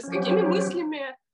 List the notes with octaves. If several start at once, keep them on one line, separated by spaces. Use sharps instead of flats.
F3 F#3 C4 C#4 G4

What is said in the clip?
с какими мыслями